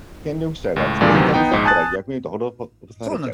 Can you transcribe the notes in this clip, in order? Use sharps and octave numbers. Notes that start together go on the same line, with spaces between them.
C#2 A2
G2 A#2 E3 F3 G#3 D4
D2 C3 D#3 E3 F#3
B3 D#4 G5
A#1 G#2 D#4
G#5 A5 D#6 F#6 A6